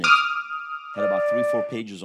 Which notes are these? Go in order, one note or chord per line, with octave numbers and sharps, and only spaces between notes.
D6 D#6 F6
D5